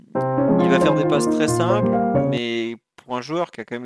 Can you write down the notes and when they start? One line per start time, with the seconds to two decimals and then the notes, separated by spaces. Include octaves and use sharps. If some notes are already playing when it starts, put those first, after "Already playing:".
0.15 C3 C4
0.38 C#4
0.48 F3 G#3 C4
0.59 F4
0.81 D#3 C5
1.03 F4
1.14 A#3
1.26 D#4
1.48 A#2 F4
1.70 C5
1.82 G3 A#3
1.93 F5
2.14 C#3 C#5